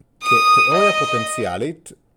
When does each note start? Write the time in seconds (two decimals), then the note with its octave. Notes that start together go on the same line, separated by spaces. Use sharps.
0.22 D#6
0.74 D#5